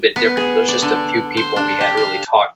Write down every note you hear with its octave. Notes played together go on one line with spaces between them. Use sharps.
B3
G#4
D5
D3
C5
D4
G4
F5